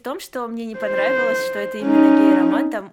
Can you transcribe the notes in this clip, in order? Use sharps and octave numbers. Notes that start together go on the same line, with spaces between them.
C5
C#4 D#4